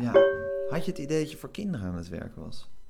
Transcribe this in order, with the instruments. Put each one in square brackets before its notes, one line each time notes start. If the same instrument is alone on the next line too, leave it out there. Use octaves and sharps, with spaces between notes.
[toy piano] G4 C#5